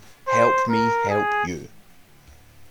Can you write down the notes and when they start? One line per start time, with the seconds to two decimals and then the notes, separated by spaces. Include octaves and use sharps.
0.27 C5
0.70 A#4
1.10 G#4